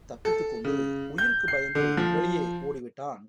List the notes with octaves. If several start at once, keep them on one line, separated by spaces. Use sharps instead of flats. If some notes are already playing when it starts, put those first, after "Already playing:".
A4
C#3
G6
C7
D3
F3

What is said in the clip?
தப்பித்து கொண்டு உயிருக்கு பயந்து வெளியே ஓடிவிட்டான்